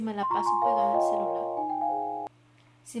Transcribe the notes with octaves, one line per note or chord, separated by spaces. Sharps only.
C6
F4 A#5 C#6
G#5 C6
A#4 C#5 F5 G#5
F5
F4 D#5 G5
A#4 C#5
D#4 G#5
G5
F5 G#5
G#4 C5